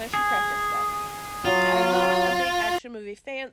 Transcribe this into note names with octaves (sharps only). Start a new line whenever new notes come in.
G#4
F#3 F4